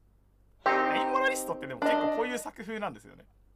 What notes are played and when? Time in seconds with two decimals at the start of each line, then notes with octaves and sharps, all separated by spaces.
0.66 C4 D#4 G4
1.82 D4 D#5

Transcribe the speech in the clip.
インモラリストってでも結構こういう作風なんですよね